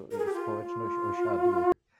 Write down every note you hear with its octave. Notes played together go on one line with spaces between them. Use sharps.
A#4
G#4
G4
F4